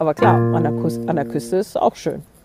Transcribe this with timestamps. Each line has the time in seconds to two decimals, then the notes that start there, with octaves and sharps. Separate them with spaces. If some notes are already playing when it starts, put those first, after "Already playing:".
0.19 A#2 F4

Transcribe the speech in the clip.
Aber klar, an der, Küste, an der Küste ist es auch schön.